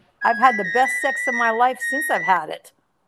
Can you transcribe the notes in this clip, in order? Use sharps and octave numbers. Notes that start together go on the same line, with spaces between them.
G#6
B6
A#6
B6
A#6
B6
A#6
A#6
B6